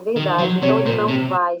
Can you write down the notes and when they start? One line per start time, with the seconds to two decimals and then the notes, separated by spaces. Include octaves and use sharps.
0.16 D#3
0.39 F#3 C5
0.62 C3 C#5
0.86 A#2 C5
1.08 C3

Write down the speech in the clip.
verdade. Então, ele não não vai